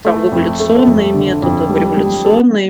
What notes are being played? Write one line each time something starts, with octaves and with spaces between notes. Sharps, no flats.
A3
F2
A3
F2
D3
F2
G3
G3
A4